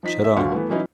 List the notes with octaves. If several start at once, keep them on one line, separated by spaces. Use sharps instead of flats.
F3 D#4 B6
E5
D#1 D2 D3 F#4 F5 C#6
E3 A3 B3
E3 F#3 C#4 D#4 E4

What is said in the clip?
چرا؟